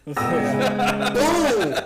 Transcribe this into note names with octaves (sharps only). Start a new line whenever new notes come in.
A#2 G#3 B3 G5 D#6 E6 A#6
C#3
D4